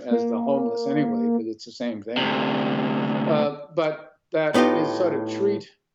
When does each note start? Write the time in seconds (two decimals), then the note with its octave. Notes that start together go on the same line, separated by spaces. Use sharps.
0.11 A#3
2.17 D2 C3
4.54 A2 B3 D#4 F4 G4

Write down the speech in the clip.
as the homeless anyway, because it's the same thing. Uh, but that you sort of treat